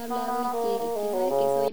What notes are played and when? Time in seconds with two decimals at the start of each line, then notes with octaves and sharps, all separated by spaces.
0.10 B3
0.27 B3
0.44 B3
0.53 A#3
0.79 A#3
0.96 G#3
1.13 F#3
1.30 C#3